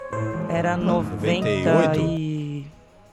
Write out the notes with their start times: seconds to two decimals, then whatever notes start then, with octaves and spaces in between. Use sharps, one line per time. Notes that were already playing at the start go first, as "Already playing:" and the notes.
Already playing: C5 C#5
0.13 A2 C5
0.34 E3 G#3
0.56 G#2
0.78 F#3 A3
0.99 G#2
1.20 F#3 A3
1.42 C#3 D#5
1.64 G#3 C4
1.85 C#3